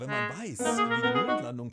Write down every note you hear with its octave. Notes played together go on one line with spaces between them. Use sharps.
G#3
B3
A#3 D#4
G#4
A#4
B3 A#4
B3 G#4
D#4 F#4